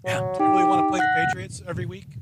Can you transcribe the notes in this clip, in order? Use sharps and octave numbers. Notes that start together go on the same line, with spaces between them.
F#3
D#4 G4
F#5 F#6 A#6